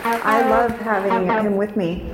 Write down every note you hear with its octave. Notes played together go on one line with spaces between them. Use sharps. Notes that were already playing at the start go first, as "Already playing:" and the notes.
A#3
C#4
C4
A#3
A#3
A3